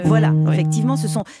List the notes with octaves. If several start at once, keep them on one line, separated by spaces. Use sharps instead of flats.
D#3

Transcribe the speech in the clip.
euh, voilà, ouais. effectivement, ce sont.